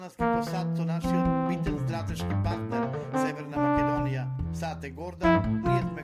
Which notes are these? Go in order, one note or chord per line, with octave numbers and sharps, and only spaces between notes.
E3 A#3
D3
E3
F3 C4
E3
F3
E3
D3
C3
A2
G2
E2
F2
G2
G2
A2
A#2 A#3
C3
D3
C3
D3 C4
C3 D4
C3
C3
E2
F2 E4
G2
A2
C3 F4
F3
E3